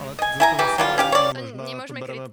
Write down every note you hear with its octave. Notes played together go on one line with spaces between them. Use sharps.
D#5 G#5
E4 G#5 A#5
E3 G3 G4
F#3 G3 F4
C#4 G4 F5
C#5 D5